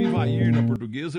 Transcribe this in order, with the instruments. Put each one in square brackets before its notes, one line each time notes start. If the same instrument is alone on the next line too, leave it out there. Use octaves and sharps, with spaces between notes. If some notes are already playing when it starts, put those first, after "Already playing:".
Already playing: [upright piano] G3 A#3
A#2
A#2